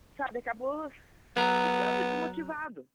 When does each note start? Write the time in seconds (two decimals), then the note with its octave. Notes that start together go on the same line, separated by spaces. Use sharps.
1.37 F#3 B3 A#4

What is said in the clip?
sabe, acabou ficando desmotivado.